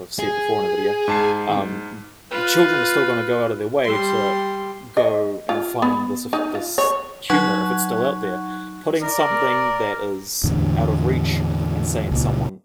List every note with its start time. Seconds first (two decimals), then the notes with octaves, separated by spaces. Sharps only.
0.19 G#4
1.08 G#2 A5 C7
2.31 F4 B4
3.84 G3 C6
4.97 D#5
5.49 F4
5.82 B3
6.33 D#4
6.55 F4
6.78 C#5
7.30 F#3 D#4 F#5 C#6 F#6 G#6
9.02 A#4 D5
10.44 E2 A2 D3
12.11 C#2 A#2